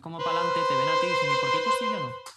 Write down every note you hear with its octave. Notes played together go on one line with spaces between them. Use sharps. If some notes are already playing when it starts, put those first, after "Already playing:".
B4 C5 C6